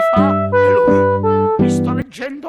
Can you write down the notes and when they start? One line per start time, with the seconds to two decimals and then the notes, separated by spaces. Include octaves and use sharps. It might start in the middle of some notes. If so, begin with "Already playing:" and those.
Already playing: E5
0.16 G2 G3 D4
0.52 B4
0.87 G2 G3 B3 D4
1.23 A4
1.59 G2 E3 G3 B3